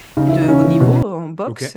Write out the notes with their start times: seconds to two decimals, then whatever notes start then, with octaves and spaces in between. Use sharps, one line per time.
0.17 C#3 D#4
0.28 E4
0.33 E3
0.42 D#4
0.48 C#3 C#4
0.64 E3
0.80 B2